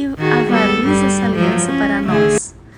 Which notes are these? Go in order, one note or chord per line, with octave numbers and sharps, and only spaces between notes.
D#3 F#4 G#4
G3 B3 A4
G2 G3
F3 F#3
C#4
D3 A3 G#4